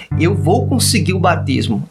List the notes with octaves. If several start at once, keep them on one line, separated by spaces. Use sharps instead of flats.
G2 D3